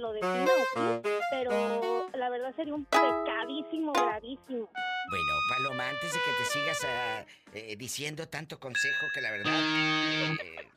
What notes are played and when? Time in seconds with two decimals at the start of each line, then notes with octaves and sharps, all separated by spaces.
0.22 F#3
0.46 C5
0.76 A#2
1.04 G#3
1.20 F5
1.49 G#3
1.82 F#4
2.93 E4 G#4 E5
3.95 F4 G#4
4.75 F#5
5.10 D#6
5.70 D5
6.12 B4
6.50 D5
6.80 B4
8.75 G#6 A6 E7
9.46 D#3 D#6 E7
9.75 C#7